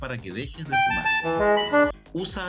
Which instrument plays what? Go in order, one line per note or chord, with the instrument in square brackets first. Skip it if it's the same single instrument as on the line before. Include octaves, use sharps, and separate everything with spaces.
[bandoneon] G5
A5
A5
E3
G#3
B5
D4